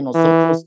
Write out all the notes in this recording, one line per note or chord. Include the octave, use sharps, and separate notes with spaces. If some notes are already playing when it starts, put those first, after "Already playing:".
E3